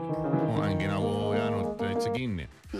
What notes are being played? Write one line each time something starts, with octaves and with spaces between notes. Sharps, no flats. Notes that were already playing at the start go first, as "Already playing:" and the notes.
Already playing: E3
D#3
C#3
E3
D#3
D#3
A#3
G#3
A#3
G#3
A#3
A#3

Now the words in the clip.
olengi nagu jäänud täitsa kinni.